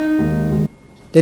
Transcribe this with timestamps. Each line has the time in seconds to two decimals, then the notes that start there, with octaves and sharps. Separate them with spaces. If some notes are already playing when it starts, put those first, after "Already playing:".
Already playing: D#4
0.19 D#2 D#3 G#3
0.51 D#3 G#3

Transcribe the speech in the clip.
they